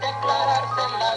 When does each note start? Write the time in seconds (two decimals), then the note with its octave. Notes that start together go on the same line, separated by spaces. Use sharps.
0.23 G#4 B4 D#5 F#5 C#6
0.32 G#5
0.39 B5
0.56 C#6
0.71 D#6